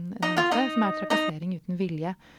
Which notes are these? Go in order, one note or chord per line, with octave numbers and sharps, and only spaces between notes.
D#4 D#5
F4 F5
D#4 D#5
D#4 D#5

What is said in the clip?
nevnte, som er trakassering uten vilje.